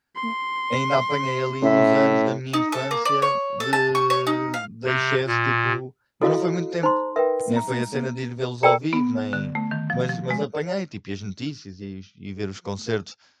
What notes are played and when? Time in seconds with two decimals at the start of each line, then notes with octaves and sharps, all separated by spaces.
0.16 C6
1.63 A2 C#4 E5
2.53 D#4
2.72 A4
2.91 A#3
3.05 D5
3.22 C#5
3.60 A4
3.73 A5
3.95 C#6
4.10 C#5
4.27 D#4
4.54 F5
4.84 C3
5.27 A#2
6.22 E4 F#4 A4 D#5 F5
6.83 D#4 C5 A#5 C6
7.16 A#4 B4 E5 G5
7.56 A#5
8.63 A4 A#4 D5 G5 A#5 C#7
8.93 B3
9.33 D3
9.55 A3
9.71 D#3
9.90 F3
10.09 F3
10.30 G#3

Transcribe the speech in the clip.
Yeah. ainda apanhei ali uns anos da minha infância de, de excesso, tipo, mas não foi muito tempo, Sim, nem foi sim, a cena sim. de ir vê-los ao vivo, nem, mas, mas apanhei, tipo, e as notícias e, e ver os concertos,